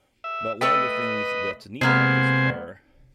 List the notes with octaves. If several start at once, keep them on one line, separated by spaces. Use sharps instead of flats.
E5
A3 A4 B4 D#5 G5
C3 G#3 A#3 B3 C5 G#5